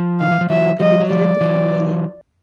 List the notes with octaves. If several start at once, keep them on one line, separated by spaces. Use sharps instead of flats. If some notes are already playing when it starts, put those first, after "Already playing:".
Already playing: F3
D#3 F5
E3
F3
E3 F#3 E5
F3 G3 D#5
F#3
F3 G3 D5
E3 F#3